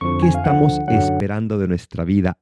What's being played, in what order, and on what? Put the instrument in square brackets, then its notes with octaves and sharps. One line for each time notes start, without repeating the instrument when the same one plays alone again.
[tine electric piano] F2 D3 F3 C#6
G#5
F5
D2 D3 F3 F#5
F#2 D3 F#3 F#5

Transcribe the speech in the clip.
¿Qué estamos esperando de nuestra vida?